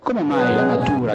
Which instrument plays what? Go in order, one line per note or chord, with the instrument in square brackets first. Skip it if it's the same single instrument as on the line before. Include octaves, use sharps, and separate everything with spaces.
[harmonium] G2
[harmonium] F#3 G#3 G#4 [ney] B4
[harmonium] G2 [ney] G#5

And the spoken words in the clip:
come mai la natura,